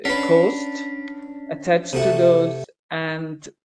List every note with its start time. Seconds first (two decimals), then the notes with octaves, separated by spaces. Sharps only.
0.05 C#4 D4 B4 F#5
1.93 C3 A3 F#4